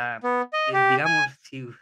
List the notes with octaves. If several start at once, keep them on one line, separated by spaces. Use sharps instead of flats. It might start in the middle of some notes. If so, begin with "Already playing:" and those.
B3
D#5
G4
G#5